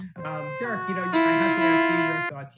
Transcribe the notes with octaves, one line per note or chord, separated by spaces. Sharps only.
C5
F#4
E4 F4
E4